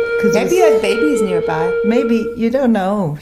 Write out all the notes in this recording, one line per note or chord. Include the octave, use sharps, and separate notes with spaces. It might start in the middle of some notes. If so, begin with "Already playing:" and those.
Already playing: A#4
A#4
A4
A#4
A4
A4
A#4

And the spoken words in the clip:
Cause Maybe you had babies nearby. maybe you don't know.